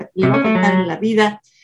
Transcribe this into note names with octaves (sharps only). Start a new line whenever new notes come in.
C3
C#4
A3
F#3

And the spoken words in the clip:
le va a afectar en la vida